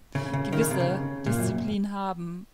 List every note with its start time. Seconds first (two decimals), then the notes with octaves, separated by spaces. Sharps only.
0.15 C#3
0.33 C#3
0.53 D#3
0.61 C#3
0.71 C3
0.80 C#3
1.26 A#2
1.39 F#2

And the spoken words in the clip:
gewisse Disziplin haben.